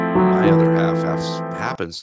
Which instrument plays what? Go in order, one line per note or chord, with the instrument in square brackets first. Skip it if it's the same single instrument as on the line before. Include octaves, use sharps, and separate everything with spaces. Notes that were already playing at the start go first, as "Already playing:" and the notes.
Already playing: [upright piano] F3 A3 C4 E4
[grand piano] F#3
E3